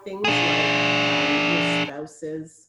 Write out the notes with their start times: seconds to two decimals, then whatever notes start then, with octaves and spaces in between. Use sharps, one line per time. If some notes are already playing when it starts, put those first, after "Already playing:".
0.24 D4 G#4